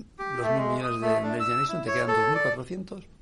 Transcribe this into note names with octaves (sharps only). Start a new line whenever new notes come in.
G4
A3
G#3
D#6
A3
D4
E6
E4
C#5
A4
D5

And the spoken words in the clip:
los mil millones de Next Generation, te quedan 2.400